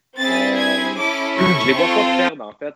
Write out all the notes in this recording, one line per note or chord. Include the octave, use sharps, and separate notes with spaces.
C4 E4 G#4 A6
G#6
C#4 E4 A4 D6
C#6
C4 F4 A4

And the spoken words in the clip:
Euh, je les vois pas perdre, en fait.